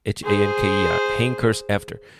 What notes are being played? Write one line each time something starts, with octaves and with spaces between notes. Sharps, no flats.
G#4 C5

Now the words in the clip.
a n k e r hankers after。